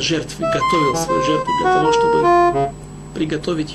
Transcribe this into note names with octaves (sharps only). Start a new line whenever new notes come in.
E5
C6
E3
C5
B5
F#4
A#4
F4
C#3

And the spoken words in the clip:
жертвы готовил свою жертву для того, чтобы приготовить